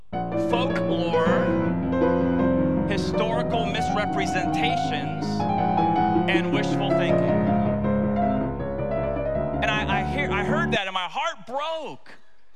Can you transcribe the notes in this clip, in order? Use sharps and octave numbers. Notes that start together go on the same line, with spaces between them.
A#1 F#5
A2 D5
A#1 C#5
A#1 C#5
E3
A2
B4
B1 C5
A2
F2
F2
C5
F3 B4
F2
C2 C5
D#3
C2
F#3
F1 D5
E2 D#5
E2 F5
F1
F#5
F#2 G5
F#5
D#3
F5
G1 F#5
F5
D#3
G5
F#5
G#1 F5
F#5
G#1
G#1
G#2
A#1 G#5
G5
A#1 F#5
G5
E3 G#5
G#2 F#5
F3
F3
C#3
C#3
F3 E5
A#1 D#5
G#2 D#5
G#2 F5
C#2 D#5
C#2 C5
C#2
F5
C3 E5
C#2
C#2 C#5
C#2 D5
E5
C#2
D5
C#3 D5
D#5
D2 E5
C#3 F5
D2
D2 F#5
F#3
F#3
D2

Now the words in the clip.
folklore historical misrepresentations, and wishful thinking. And I, I, hear, I heard that and my heart broke.